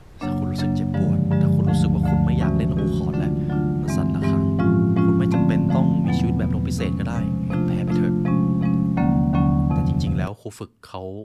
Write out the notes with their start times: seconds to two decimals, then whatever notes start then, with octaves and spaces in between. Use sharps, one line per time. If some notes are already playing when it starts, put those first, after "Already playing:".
0.21 F#2 C#3 F#3 A#3 D4
0.58 F#2 C#3 F#3 A#3 D4
0.94 G2 D3 F3 G#3
1.30 G2 D3 F3 G#3
1.67 D2 D3 F3 A3
2.04 D2 D3 F3 A3
2.40 C3 E3 G#3 C#4 F#4
2.77 C3 E3 G#3 C#4 F#4
3.13 D3 F#3 A3 D4 F4
3.50 D3 F#3 A3 D4 F4
3.86 G2 E3 G#3 C4
4.23 G2 E3 G#3 C4
4.59 A2 F3 G#3 C#4 F4
4.96 A2 F3 G#3 C#4 F4
5.32 D3 F3 A3 C4
5.69 D3 F3 A3 C4
6.05 E2 B2 F#3 B3
6.42 E2 B2 F#3 B3
6.79 C3 F3 G#3 C#4
7.15 C3 F3 G#3 C#4
7.51 C3 F3 A3 D4 F4
7.88 C3 F3 A3 D4 F4
8.25 C3 F3 G#3 C#4
8.61 C3 F3 G#3 C#4
8.97 D#2 D3 F#3 A#3 C#4
9.33 D#2 D3 F#3 A#3 C#4
9.70 F2 C3 F3
10.07 C3 F3